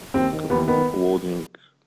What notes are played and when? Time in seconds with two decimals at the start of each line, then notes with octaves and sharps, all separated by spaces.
0.14 D#2 C4
0.33 D#3
0.50 D#2 B3
0.68 D#3 B3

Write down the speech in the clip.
от към лоудинг.